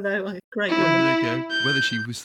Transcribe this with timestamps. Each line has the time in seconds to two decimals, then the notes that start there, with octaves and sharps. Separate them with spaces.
0.69 E4
1.51 G6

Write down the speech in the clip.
though. A great woman. Yeah, there you go. Whether she was